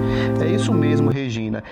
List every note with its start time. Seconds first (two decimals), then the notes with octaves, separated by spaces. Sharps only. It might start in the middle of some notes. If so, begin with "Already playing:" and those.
Already playing: A2 A3 C4 G4 C5
0.72 F4 A4